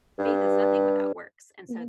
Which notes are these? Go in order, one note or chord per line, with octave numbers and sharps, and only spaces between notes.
G2